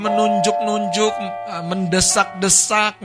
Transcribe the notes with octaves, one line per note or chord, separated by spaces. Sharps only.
D5 F5 A5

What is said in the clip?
menunjuk-nunjuk, mendesak-desak,